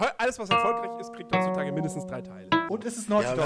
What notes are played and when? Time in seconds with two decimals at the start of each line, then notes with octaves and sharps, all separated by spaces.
0.51 A#3
1.33 F#3
2.52 E4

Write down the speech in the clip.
alles, was erfolgreich ist, kriegt heutzutage mindestens drei Teile. Und es ist Naughty ja, Dog.